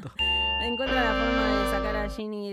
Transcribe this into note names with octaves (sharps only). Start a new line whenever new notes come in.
C#2 F#2 A5 F7
G#1 C4 A#4 D5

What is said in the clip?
punto. encuentra la forma de sacar a Ginny